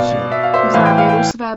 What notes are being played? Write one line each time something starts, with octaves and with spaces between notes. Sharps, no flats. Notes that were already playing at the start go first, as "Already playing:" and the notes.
Already playing: B2 D5 F5
E5
F5
C5 E5
A2 E3 F5
G5
F5
G5